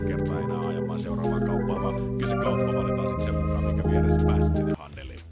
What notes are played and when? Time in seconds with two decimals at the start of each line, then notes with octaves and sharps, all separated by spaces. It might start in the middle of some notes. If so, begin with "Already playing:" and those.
Already playing: F2 D3 G#3 G4 B4
0.37 B2 G#3
1.06 B2 G#3
1.24 F4 G#4
1.41 F4 G#4
1.59 G4 B4
1.76 B2 G3 B4 D5
2.22 D5 F5
2.45 B2 G3 C5 D#5
3.15 D#2 D#3 G#3
3.84 D#2 D#3 G#3 F4 G#4
4.54 D#3 G#3 D#4 G4